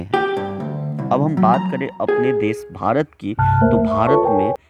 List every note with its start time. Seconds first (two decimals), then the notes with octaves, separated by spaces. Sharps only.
0.14 G4
0.37 G2
0.60 D2
0.99 C2
1.37 F#3
1.54 A#5
2.08 G#4
3.38 B1 G2 C3 A5 F6 F#6
3.61 D2 A3 A#3 A#4 C5 E5
3.89 E5 C#6
4.07 F4 A4 B4 C#5 A5 C#6
4.22 A#4 C#5 G5 G#5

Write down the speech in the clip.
हैं। अब हम बात करें अपने देश भारत की तो भारत में